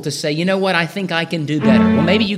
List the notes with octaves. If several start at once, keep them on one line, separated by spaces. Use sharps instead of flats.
F#2 A3